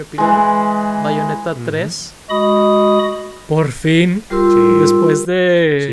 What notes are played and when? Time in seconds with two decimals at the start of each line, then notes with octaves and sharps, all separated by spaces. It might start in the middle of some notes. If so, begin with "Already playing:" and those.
0.18 E3 G#3
2.30 G#3 F#4 D#5 B5 D#6
4.30 G3 F4 G4 A#4 C6 E6